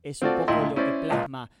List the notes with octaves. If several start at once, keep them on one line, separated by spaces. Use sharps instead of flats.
C4 F4 F#4 A4 D5
D2 A#2 E4 D#5 G5 C6
C#4 E4 C5 D5
C#2 A#2 D#5